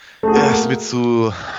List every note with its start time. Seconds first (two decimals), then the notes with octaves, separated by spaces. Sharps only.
0.23 A3
0.28 G#4
0.32 F#4
0.36 A#3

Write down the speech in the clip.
es ist mir zu,